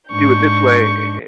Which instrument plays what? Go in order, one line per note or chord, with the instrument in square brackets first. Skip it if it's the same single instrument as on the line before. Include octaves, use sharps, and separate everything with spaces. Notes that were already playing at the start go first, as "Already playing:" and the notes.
[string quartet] G#2 D4 C#6 G6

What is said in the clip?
do it this way,